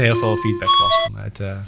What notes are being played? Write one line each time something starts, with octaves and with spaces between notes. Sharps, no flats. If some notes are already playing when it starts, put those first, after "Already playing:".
F4
C#6
E5